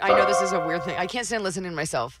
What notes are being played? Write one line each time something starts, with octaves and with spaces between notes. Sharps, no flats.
C5 F5 F#5 C#6 D6